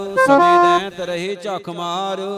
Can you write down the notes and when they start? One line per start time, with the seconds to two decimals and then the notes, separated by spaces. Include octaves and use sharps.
0.17 C5
0.27 C#4
0.38 F4